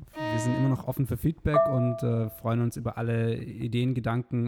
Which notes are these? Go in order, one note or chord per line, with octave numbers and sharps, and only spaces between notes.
D#4
E5 D6